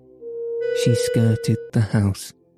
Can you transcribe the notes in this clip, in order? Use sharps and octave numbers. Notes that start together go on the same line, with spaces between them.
A#4
B4